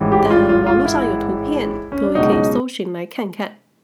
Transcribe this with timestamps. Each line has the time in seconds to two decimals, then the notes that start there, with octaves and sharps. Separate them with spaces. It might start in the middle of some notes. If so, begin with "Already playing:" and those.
Already playing: A1 G#2 E3
0.12 G4
0.30 F4
0.49 F4
0.67 F4
0.86 E4
1.92 C#4
2.03 D4
2.15 C#2 B2 F#3 D#4
2.33 D#4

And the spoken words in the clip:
但网络上有图片，各位可以搜寻来看看。